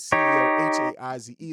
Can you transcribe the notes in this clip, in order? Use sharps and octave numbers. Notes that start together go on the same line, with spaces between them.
D#4 G4 C#5